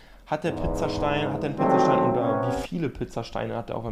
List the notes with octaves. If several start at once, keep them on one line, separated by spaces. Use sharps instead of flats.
E2 G#2
D#3 E3 F#3 G3 A3 C4
C3 B3 C#4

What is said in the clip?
hat der Pizzastein, hat der einen Pizzastein oder wie viele Pizzasteine hat er auch, weil